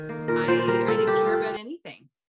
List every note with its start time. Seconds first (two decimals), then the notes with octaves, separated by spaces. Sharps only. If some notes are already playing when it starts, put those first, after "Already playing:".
Already playing: D#3
0.09 A#3
0.28 A#2 A#4
0.44 A#2 C5 D5
0.59 C5
0.68 G3 A#4
0.88 F4 A4
1.07 D4 G4
1.26 F4